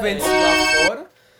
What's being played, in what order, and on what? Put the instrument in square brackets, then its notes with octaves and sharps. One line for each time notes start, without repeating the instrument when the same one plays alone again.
[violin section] D#4 F#4 [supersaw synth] G6 C#7 E7